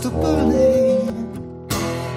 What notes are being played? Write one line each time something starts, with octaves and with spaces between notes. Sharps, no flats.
D#2
C5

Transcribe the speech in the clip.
to believe,